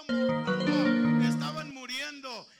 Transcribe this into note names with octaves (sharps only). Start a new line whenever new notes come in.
A#3 C5
D#3
F#3 B4
C5
D4
C#5
A#3
D#3